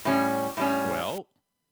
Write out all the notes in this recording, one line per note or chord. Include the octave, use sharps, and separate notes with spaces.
A2 G3 C#4
A2 G3 C#4